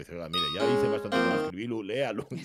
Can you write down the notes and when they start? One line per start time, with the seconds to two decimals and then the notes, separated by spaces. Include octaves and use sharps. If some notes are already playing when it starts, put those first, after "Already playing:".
0.34 C#6 D#6
0.60 G#3 C#4
1.12 F3 A#3 C4
1.31 D#3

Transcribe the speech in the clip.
Y dice, mire, ya hice bastante con escribirlo, léalo,